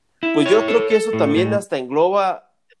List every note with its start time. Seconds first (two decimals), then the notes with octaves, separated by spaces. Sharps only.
0.23 E4
0.46 C#5
0.68 A4
0.90 A4
1.13 A2
1.36 A2